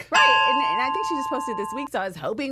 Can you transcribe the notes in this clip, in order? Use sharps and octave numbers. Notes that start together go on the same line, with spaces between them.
A5 C6 G#6 F7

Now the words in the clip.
thought right, and, and I think she just posted this week, so I was hoping